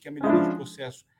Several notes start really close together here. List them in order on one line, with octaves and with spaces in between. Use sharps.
C#4 G#3 E4 D4 F3